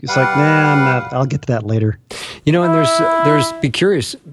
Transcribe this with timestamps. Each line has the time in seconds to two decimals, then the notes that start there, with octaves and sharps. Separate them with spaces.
0.08 G3 B4 F5 F#5
2.63 E4